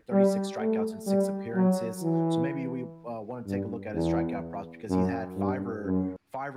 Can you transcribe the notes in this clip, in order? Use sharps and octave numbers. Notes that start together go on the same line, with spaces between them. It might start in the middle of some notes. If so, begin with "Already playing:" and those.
G3
A3
G3
F#3
E3
G2
E2
F#2
G2
F#2